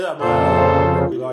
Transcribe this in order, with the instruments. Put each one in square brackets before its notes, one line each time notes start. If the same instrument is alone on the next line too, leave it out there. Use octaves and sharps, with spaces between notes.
[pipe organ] F2 C#3 [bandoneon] A#2 [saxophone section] F4 C5 [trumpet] A4